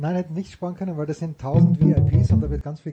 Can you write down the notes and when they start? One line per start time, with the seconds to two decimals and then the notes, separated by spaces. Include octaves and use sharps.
1.54 B2 E3 F3
1.81 D#3 G3 D4
1.97 F#2 A2 D3
2.13 F#2 B2
2.30 F#2 A#2 A3
2.45 C2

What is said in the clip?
Nein, hätten nicht sparen können, weil das sind 1000 VIPs und da wird ganz viel